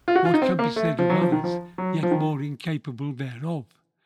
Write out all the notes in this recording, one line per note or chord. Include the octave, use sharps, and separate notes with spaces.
F4
F#4
F4
D#4
C4
A#3
A3
F3
F#3
F3
D#3
F3
F#3
F3
D#3